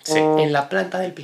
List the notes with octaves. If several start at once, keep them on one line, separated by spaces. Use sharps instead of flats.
D#3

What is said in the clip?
Sí. En la planta del pie.